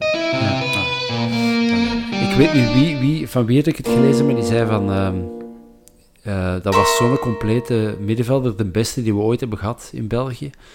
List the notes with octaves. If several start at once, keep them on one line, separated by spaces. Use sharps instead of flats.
D#5
E4
C3
B4
A#2
A#3
G3
D#4
D4
E3 A#3 D4 F4
A#4 E5 C6 C#6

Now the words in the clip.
Ja. Ja. ah, dan zijn we er. Ik weet niet wie, wie, van wie had ik het gelezen, maar die zei van... ehm, eh, dat was zo'n complete middenvelder, de beste die we ooit hebben gehad in België.